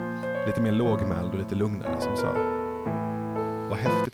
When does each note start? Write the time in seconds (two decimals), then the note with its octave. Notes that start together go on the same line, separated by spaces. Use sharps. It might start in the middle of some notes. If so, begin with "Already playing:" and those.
Already playing: A#2 F3 C5
0.23 C5
0.35 C#5
0.84 A2 F3 C#5
1.85 E2 B2 C#5
2.02 B4
2.18 A#4
2.35 A4
2.86 A2 E3
3.36 A4
3.86 A2 F3 B4